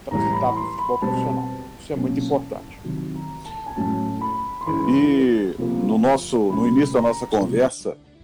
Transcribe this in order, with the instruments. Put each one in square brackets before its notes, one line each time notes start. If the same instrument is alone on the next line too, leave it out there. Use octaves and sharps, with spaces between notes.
[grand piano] A2 E3 G3 A#5
B5
C6
B5
B2 G3 C4 A5
B2 F#3 A#3 C#4
C3 D#3 F#3
A#5
A5
G#5
A2 F#3 A3 C#4 A5
B5
C6
G#2 E3 G#3 C#4 B5
C3 F3 A#3
C#2 B2 F#3 A3 C#4 B5
A#5
C2 A#2 F3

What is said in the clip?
transitar para o futebol profissional. Isso é muito importante. E no nosso no início da nossa conversa,